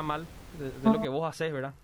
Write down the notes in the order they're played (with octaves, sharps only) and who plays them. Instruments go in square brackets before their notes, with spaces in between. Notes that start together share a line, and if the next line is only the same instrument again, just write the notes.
[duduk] A3